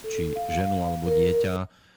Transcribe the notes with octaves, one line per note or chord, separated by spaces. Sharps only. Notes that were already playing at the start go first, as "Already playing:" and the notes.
A4
F5
A#4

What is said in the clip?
či ženu alebo dieťa,